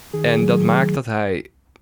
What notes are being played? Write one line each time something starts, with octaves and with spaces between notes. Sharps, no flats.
D#3 G#4
F#3 A3
D#3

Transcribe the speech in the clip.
en dat maakt dat hij